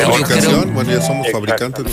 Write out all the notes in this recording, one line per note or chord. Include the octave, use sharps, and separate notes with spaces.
F3 G3
D#3 G#3 A3 D4 D5
A2
E3 G3 D5
E5 G5